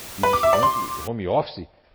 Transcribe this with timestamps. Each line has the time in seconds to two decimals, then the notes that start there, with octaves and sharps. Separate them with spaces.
0.23 B4
0.33 D6
0.43 E5
0.53 D5
0.63 C6